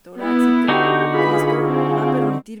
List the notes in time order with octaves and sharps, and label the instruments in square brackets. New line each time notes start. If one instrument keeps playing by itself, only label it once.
[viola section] B3 E4
[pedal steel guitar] D3 D#4 F#4 [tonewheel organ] G4 G5
[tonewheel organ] F4 G#4 [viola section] B4 B5
[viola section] C4